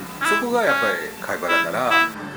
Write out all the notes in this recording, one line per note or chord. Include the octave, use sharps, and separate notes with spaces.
C#4
E4
C#4
E4
E4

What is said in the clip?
そこがやっぱり買い場だから